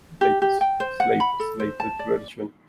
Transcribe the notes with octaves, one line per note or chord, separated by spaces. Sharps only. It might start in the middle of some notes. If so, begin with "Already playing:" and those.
G4
G4
G5
C5
F#5
B5
A4
C5
A5
D5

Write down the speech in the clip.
latest, latest, latest version